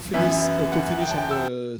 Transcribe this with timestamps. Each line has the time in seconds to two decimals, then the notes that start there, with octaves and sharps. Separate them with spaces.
0.14 F#2 E3 B3 E5
0.72 F#5
1.01 G5
1.11 A5
1.18 G5
1.31 E6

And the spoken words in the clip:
finish, uh, to finish on the